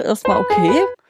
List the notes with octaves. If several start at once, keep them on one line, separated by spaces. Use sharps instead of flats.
C5
B4
G#4
B4